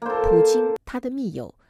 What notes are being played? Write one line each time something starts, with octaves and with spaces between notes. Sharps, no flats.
A#3 A4 C5